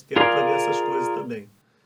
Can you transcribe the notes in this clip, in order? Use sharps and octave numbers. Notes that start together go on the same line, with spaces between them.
F4 G#4 A#4 D5 F5